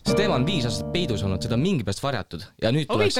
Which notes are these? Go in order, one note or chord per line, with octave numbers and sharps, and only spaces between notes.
D2 A#3 D5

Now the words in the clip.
see teema on viis aastat peidus olnud, seda on mingi pärast varjatud ja nüüd tuleks